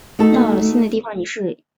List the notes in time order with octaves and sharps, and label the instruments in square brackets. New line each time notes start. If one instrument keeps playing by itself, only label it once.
[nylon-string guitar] A3 D#4 F#4 A4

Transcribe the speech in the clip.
到了新的地方，你是